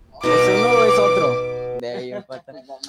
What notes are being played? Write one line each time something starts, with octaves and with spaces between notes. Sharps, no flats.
B2 D#4 A#4 D6